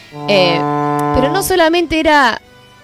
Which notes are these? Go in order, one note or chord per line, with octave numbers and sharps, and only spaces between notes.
D3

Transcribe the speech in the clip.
Eh, pero no solamente era